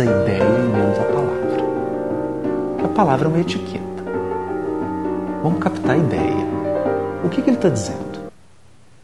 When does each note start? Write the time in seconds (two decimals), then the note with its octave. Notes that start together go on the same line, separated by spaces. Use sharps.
0.06 C2 A#4 D5
0.40 A#2 F#3 A4 C5
0.74 C2 G4 A#4
1.00 A#4
1.08 A#2 F#3 F#4 A4
1.42 C2 D#4 G4
1.53 G4
1.59 F#4 A4
1.76 A#2 F#3 D#4 G4
1.93 D4
2.10 C2 D#4
2.44 A#2 F#3 D4 F#4
2.78 F#2 D#4 G4
3.12 F#3
3.46 F#2
3.80 F#3
4.07 A#4
4.13 F#2 F#4 A4
4.31 F#4 A4
4.48 F#3 D#4 G4
4.65 D#4 G4
4.81 F#2 D#4
5.04 D4 F#4
5.16 F#3
5.27 D4
5.50 G2 D#4
5.84 D#3 G3 D4 F#4
6.11 F#4
6.17 G2 D#4 G4
6.52 D#3 G3
6.64 D5
6.75 C5
6.86 G2 G4 A#4
7.19 D#3 G3
7.53 G2
7.88 D#3 G3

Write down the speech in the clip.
a ideia e menos a palavra. Que a palavra é uma etiqueta. Vamos captar a ideia. O que, que ele está dizendo?